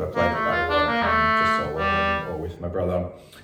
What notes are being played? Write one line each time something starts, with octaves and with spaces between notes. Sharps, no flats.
A#3
A3
F4
D4
A#3
G3
A3
G3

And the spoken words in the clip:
I played at that a lot, um, just solo and or with my brother.